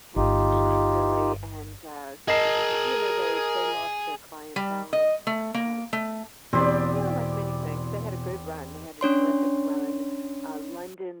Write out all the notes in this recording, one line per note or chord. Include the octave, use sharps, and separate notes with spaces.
G1 D#4 F4 G4
G#4 A#4 D#5 A5 C7
G3
D#5
A3
A#3
A3
E2 B2 C4 G4 C5 D5 C7
C#4 D4 C#5 C6